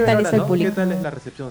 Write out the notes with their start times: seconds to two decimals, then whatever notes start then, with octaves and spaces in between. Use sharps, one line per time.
0.04 A#2
0.32 B2
0.41 C#3
0.58 G#3
0.78 F#3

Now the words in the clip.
tal ahora, es el ¿no? público. ¿Qué tal es la recepción?